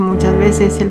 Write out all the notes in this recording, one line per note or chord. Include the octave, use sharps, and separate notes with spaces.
D#2 D3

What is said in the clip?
muchas veces, el